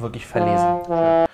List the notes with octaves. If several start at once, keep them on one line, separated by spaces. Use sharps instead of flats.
F3
E3